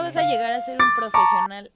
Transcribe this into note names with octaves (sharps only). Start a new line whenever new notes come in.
F5
D6 A6
A5 A#5 C#6 D6